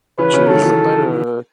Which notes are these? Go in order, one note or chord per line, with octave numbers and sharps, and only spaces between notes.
C#3 E3 B4
C#3 E3
D#3 F#3 A4
C#3 E3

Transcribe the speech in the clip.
Je je vois pas le